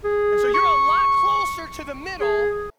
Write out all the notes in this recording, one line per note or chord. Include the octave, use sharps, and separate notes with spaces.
G#4
C#6
G#4